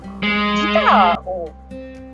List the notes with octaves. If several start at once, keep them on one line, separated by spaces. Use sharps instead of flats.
G#3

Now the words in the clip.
ギターを、